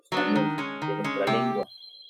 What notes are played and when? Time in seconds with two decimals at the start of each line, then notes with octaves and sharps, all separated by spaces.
0.12 F#3 B3 D4
0.35 D#3
0.58 G#3 C#4
0.82 D#3
1.04 G#3 C#4
1.27 C3 G4